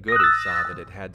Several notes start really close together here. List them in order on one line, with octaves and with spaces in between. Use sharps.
A#6 D#6 F#6 E6 A6